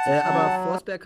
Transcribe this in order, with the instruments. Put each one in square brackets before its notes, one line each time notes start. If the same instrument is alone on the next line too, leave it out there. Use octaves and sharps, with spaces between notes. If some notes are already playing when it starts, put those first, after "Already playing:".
Already playing: [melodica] F#5 A5
F#3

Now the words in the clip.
zum Äh, aber Forsberg